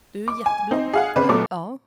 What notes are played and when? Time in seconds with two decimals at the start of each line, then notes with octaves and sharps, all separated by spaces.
0.28 D6
0.46 G#5
0.71 C4 D#4
0.93 G#4 F5 F#5
1.16 C#3 C4 D4 B4
1.29 A#2 F#3 A3 B3 A4 D6